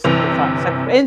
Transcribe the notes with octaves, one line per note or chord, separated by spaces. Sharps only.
G1 C3 E3 F7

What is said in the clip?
sacrifice. Sacri- and